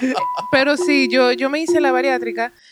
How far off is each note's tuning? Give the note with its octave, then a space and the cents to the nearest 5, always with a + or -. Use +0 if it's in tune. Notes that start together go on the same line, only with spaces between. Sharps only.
B5 +10
F4 +35
F4 +0